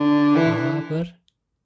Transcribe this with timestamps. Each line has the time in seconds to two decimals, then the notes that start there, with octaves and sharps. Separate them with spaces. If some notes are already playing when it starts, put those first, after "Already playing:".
Already playing: D3
0.36 E3